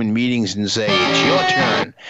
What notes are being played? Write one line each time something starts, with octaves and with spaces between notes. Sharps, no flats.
A3 D5
C#4 G4
F#4
F3 A3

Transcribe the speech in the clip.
in meetings and say it's your turn.